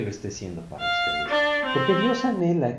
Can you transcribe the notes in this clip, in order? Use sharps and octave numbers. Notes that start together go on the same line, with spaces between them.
F5
D4
C4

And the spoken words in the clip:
lo esté siendo para ustedes, porque Dios anhela